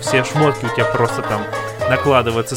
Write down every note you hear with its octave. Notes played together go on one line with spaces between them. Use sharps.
C#3 F3 A#3 D#4
D#4 G#4
F4 A#4
A#4 D#5
A#4 D#5
C#4
D#3 G#3 D#4
D#4
G#4 C#5
D#5
C#5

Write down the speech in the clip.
все шмотки у тебя просто там накладываются